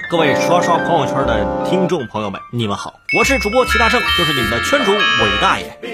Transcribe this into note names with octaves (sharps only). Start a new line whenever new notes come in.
C#3 F3 G3 C4 D4
C#7 E7
E6
E6 F6 G#6 A6 C#7 D7
D6 F6 A#6 G7
C#6 D#6 E6 G#6 D#7 F#7